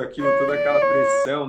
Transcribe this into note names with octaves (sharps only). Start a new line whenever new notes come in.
C#5
D5
C#5